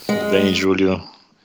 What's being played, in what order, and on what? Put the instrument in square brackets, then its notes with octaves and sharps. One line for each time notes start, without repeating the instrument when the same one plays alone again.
[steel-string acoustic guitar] G#3